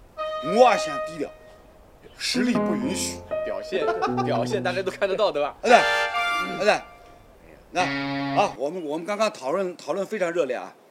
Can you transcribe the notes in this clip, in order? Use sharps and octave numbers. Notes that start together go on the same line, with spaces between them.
D#5
B3
G#3
F2
D#5
A4
B2
G#4 A#4 D5 F5 G5 A5
F5 D6
C#3